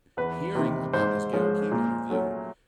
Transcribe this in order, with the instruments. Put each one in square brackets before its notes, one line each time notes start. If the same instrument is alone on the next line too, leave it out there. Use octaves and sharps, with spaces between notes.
[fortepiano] E2 B4
C3 D#3
G#2 C5
F3 G#3 C#4
A#2
F#3 A3 C#4